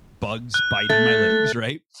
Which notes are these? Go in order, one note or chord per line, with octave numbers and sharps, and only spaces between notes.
F#6
A3 A6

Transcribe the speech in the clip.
bugs biting my legs, right?